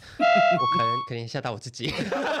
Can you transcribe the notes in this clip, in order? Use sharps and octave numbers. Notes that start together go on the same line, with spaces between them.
E5 F5
C#6